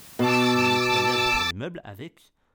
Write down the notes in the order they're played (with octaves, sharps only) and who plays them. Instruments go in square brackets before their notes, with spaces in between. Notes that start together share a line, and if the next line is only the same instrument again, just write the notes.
[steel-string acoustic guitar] B2 [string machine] A5 D6 E6